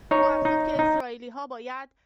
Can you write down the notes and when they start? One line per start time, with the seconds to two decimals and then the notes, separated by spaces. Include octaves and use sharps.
0.11 D#4 C#5
0.45 D#4
0.79 D#4